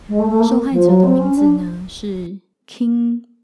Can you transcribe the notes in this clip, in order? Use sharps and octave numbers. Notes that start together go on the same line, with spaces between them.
G#3
A3
A3
A#3
F3
F#3
C4
C#4
D4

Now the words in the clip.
受害者的名字呢是 King